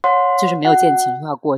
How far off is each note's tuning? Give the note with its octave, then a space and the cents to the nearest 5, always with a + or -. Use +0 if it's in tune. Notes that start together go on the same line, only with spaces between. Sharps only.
C#5 +0 F#5 -40 C6 +0
F#4 -15 F#5 +15